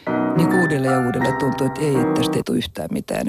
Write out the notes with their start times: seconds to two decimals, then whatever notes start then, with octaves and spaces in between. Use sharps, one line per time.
0.07 F#2 B2 D#4 D#5 F#6 B6
0.35 F#2 B2 F#3 D#4
0.51 C3 G5 A6
0.86 F5 F#5 D6 E6 F6
1.19 C#2 C3 G5 A#5 A#6 B6
1.94 D#3 E3 F#3 C4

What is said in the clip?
Niin uudelle ja uudelle tuntuu, että ei, että tästä ei tule yhtään mitään.